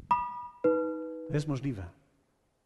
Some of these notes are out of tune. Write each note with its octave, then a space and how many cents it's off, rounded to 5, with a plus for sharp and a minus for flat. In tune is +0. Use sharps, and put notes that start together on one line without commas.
B5 -25 D#6 -45
D#4 +25 B4 +0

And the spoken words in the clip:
To jest możliwe.